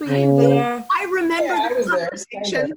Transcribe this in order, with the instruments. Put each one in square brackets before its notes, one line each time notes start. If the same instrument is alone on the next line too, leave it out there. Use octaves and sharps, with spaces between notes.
[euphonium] C#3